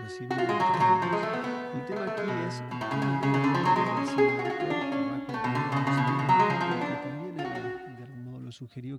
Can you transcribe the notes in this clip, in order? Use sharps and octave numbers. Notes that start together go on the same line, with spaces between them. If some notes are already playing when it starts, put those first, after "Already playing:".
Already playing: F#4
F#4
F4
G#3
F#3
F3
F#3
F3
G#3
A3
B3
B3
G#3
A3
A3
G#3
B2
B2
A2
C#3
C#3
C#3
C#3
D3
F3
F#3
G#3
G#3
C#4
C#4
G#4
G#4
F#4
F4
F#4
F4
D4
C#4
C#4
B3
A3
B2
D3
C#3
B2
C#3
B2
C#3
B2
F#3
G#3
F3
F3
B3
D4
F4
F#4
F#4